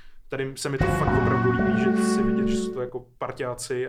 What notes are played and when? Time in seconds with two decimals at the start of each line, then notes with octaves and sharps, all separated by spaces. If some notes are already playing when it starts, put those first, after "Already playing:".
0.80 G1 F3 F#4
1.11 F#2 A#2 C#4
1.59 G3 A3
1.95 F#4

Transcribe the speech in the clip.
Tady se mi to fakt opravdu líbí, že si vidět, že jsou to jako parťáci